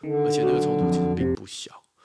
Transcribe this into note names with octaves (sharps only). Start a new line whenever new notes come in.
D3 D#3
F#3
F2
C3